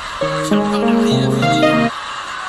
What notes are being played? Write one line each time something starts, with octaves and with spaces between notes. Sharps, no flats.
D#3 C#5
G#3
A#3
C3
D#3 F5
D#5
A#3